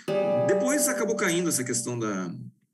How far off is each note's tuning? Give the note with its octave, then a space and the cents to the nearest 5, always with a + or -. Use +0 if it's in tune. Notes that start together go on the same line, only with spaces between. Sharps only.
G3 +10 G#4 +5